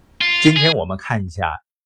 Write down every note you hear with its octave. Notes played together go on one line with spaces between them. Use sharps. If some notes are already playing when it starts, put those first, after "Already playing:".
F4
G#4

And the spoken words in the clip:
今天我们看一下，